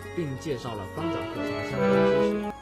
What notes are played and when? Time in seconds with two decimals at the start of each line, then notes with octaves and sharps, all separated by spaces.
0.98 E4 A#4
1.34 G#3 D4 E5
1.78 G3 E4 G4 B4
2.17 G#3